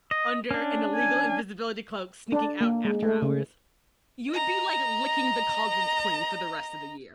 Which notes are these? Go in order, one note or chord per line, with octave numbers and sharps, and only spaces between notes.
D#5
C#4 D4
G#5
D4
A#3
G#3
A3
C#3
D#5 A#5